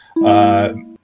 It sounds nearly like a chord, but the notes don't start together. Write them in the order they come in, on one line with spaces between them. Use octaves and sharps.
E4 G#3 A#3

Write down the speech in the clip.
Uh,